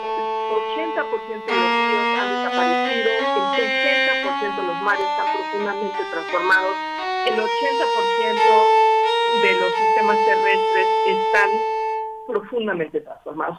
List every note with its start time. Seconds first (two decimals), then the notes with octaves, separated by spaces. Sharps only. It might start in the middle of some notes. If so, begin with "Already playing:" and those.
Already playing: A3
1.48 A#3
2.16 B3
2.51 B3
2.85 C4
3.19 C#4
3.54 C4
4.23 C#4
4.92 D4
5.27 D#4
5.60 D4
5.95 G4
6.29 D#4
6.99 F#4
7.33 A#4
8.36 A4
9.05 A#4
9.74 A4